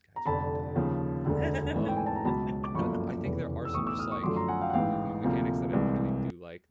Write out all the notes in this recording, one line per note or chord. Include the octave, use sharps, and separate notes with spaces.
A#5
F1 F2 D3 A5 B5
D#2 C#3 F3
E1 D2 D3
G#1 G#2 E3 A3
G5
G#5
A5
A#5
C#2 B2 F#3 A5 B5
D6
G1 F#2 D3 F3 A#3 B5 C#6
F1 E2 C#3 E3
E6
B1 A2 E3 C#6 D#6
D6 E6
D#6 F6
C#6 D#6
F#2 D3 F3 A3 C6 D6
A#5 C6
F#5 G#5
F5 G5
F#5
A1 G#2 E3 F5 G5
D2 C3 F3 A#3
C2 C3 E3 G#3